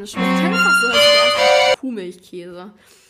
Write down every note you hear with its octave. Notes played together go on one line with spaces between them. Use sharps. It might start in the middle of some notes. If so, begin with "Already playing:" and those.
F#3 C4
F6
D5 C6 D#6 F#6
C5 D5 F5 F#5 B5